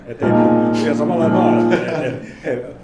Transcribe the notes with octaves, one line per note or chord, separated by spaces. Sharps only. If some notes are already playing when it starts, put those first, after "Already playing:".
A#2 F3 G#3 D#4 A#4
A#2 F3 G#3 D#4